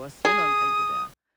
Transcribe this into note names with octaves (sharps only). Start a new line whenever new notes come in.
G#4 D#6